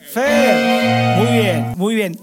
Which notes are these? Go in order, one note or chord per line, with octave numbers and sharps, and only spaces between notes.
A#3 C5 D#5 F5 F#5
A#2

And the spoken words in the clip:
Fer. Muy bien, muy bien.